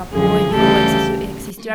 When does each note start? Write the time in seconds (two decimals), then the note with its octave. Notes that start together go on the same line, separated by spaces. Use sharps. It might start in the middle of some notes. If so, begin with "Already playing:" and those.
0.12 F#2 D3 F3 G#4
0.53 D2 C#3 E3 G3 G4 A4